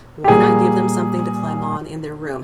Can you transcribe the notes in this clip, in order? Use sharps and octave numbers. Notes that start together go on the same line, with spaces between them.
G4
A#2 G3 A#3 G#4